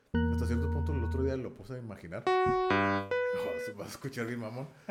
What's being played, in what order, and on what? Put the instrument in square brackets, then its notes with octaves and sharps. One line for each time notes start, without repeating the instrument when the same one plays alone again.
[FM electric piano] E2 A#3 A#4 A#5 F#6
[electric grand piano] F#4
G2
B4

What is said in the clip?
hasta cierto punto el otro día lo puse a imaginar. Vas, a escuchar bien mamón,